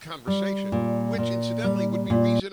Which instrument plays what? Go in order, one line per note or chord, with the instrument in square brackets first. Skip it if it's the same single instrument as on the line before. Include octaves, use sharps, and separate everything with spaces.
[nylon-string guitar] G3
A#2
A#2
G3
A#2